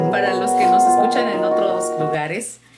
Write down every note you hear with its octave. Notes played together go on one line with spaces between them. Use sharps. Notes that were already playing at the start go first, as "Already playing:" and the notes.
Already playing: B2 F#3 B3 G#4 A#4
F#4
F4
F4
D#3 A#3 D#4
F4
D#4
F#4
A#4
F#4